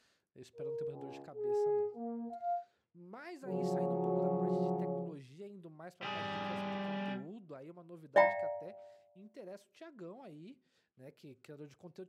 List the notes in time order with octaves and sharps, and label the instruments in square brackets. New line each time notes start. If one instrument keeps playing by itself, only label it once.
[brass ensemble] A#4
C#2
G#4
A#3
F5
[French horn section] C#3 F3 F#3
[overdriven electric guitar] G3 G#4
[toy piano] D5 E5 F5 G5 A#5